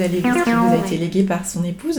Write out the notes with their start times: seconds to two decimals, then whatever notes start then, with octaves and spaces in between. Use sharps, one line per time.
0.24 B3
0.35 F4
0.47 A#3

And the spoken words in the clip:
a, ce qui vous a été légué par son épouse.